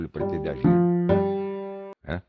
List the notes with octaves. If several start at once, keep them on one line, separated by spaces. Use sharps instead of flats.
G3
F3
G3